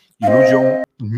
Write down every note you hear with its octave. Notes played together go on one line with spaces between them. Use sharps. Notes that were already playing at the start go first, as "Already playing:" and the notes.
F5
C4 D#5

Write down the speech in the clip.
I ludziom,